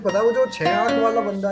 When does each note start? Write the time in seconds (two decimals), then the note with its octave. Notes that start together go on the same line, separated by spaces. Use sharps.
0.09 A#5
0.65 F4
0.88 C#4